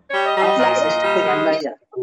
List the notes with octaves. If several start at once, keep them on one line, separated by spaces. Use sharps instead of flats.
G3 C#5
D#5
G3
D#5
A#2
A#2
G3
G#3